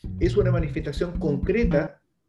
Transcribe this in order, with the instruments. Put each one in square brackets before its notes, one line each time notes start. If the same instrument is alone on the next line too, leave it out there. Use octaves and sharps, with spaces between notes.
[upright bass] F#2
A#2
B2
C#3
D#3
F3
F#3
F3
F3
D#3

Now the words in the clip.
es una manifestación concreta,